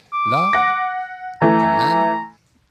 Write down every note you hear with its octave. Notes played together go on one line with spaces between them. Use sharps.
D6
F#5 A#6
E3 A3 A#5